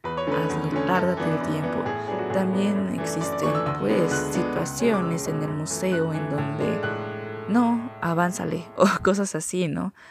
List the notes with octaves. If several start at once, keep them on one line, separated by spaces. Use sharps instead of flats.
E2 B4
C#5
D3 A3 C#4 B4
E2
D3 A3 C#4
F#2 A4
E3 B3 D4
F#2
E3 B3 D4
A2 G#4
F#3 B3 D4 G#4
F#4
A2 G#4
F#3 B3 D4
F#2
E3 A3 D4
F#2 D5
D5
E3 A3 D4 C#6
E6
D2 E6
D3 G#3 B3 D4
D2 F#6
D3 G#3 B3 D4
C#2
B2 G#3 C#4
D6
C#2 E6
B2 G#3 C#4
F#2
E3 A3
F#2 F#6
E3 A3
A2
G#3 D4
A2 F#6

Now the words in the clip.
hazlo, tárdate el tiempo. También existen pues situaciones en el museo en donde no, avánzale o cosas así, ¿no?